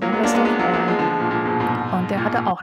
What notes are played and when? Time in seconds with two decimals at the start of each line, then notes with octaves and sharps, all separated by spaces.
0.02 F#3 A#3
0.12 G#3 B3
0.23 A#3 D4
0.34 G#3 B3
0.45 G#3 B3
0.59 F#3 A#3
0.74 F#3 A#3
0.88 F3 G#3
0.99 D3 F3
1.20 A#2
1.31 A#2
1.45 G#2 B2
1.60 G#2 B2
2.17 A#2